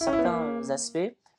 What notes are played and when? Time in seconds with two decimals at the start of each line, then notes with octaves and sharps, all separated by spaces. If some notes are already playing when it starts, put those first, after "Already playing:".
0.01 E4
0.07 C#4
0.13 E4
0.19 B3
0.25 A#3